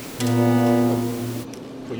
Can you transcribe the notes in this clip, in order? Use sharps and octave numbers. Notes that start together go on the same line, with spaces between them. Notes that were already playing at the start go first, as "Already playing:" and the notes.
A#2 B3